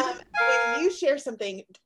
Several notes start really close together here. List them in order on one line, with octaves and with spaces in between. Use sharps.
G#5 F5 A#4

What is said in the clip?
um, when you share something,